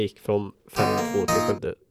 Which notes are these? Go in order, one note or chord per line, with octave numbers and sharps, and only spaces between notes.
B1 B2 D3 G4
A#3
A#2 D#4 D#5 D#6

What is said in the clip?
gick från 5-2 till Skövde